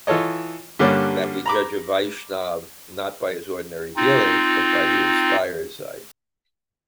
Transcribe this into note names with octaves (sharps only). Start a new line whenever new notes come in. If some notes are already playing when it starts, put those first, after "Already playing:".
E3 F4 A4 C#5 D#5
G2 D3 G3 A#3 C#4 D4
A#5 B5 D6
C4 D#4 F4